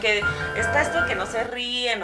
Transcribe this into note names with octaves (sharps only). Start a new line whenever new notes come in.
D3 F6
G6
G2 G6
G6
F6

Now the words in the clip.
que está esto que no se ríen,